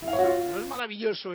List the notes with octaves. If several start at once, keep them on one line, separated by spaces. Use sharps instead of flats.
E4
F5
C#5
F#4
F4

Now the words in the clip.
dice Señor. ¿No es maravilloso